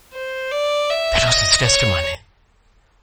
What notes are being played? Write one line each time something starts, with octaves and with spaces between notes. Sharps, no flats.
C5
D5
E5
D#5
C#5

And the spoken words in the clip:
That was his testimony.